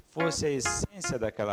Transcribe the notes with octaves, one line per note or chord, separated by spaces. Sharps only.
C#4 F4
F4 G#4
F4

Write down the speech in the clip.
fosse a essência daquela